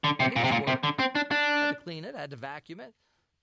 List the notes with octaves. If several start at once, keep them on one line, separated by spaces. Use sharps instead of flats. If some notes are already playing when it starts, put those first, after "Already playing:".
D3
C3
A#2
C3
A#2
C3
D3
C4
D4
D4